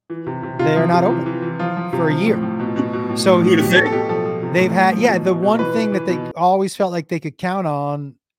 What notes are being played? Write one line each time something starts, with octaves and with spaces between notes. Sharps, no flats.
E3
C3
C3
C3 F4
F3
C3
E3
E3
E3
F3 F4
F3
C3
F3
A2
A2
B2
B2
B2
A2
A2
F3
B2 G4
B2 A4
A4
B2 G4
F3 A4
F3
C3
A2
A2
F3
B2
B2
B2
E3 B4
E3
E3
B2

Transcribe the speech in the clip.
they are not open for a year. So Who would have they- think? they've had yeah the one thing that they always felt like they could count on